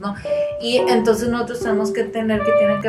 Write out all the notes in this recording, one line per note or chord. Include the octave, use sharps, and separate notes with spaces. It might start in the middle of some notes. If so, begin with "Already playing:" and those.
D5
F#4 A#5
G4
D5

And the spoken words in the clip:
¿no? Y entonces nosotros tenemos que tener que tiene que